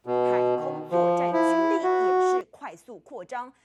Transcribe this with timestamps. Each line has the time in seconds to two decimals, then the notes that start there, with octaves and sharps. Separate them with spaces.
0.06 B2
0.58 D#3
0.91 F3
1.33 E4
1.83 F#4